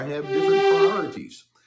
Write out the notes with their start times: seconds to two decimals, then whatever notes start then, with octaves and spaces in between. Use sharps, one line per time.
0.20 G4